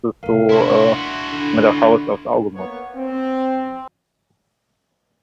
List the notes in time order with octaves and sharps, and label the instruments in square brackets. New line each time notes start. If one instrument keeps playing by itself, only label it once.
[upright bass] D2 C3 [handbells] A#4 F5
[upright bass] D1 [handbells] D4 C6 [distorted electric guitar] E4 F#4
[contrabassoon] D3
[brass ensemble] A#3 B3 C#5
C4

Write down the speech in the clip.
es so äh, mit der Faust aufs Auge muss.